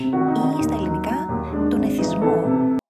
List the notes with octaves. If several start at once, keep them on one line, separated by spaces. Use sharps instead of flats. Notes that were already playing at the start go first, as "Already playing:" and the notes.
Already playing: C3
D#3 F#4
D#4
D#3
D#4
D#2 D#4
F#3
F#3
D#2
G#3 D4
G#1
E3 D#4
E3 A4
C3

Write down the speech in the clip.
ή στα ελληνικά τον εθισμό